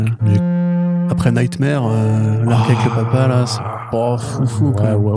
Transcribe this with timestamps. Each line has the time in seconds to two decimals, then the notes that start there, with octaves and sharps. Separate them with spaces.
0.22 F3
1.76 D3
2.52 A#2
4.05 A#2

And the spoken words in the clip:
Mais- Après Nightmare, euh, l'arc avec le papa, là, c'est pas fou fou. Ah. ouais, quoi.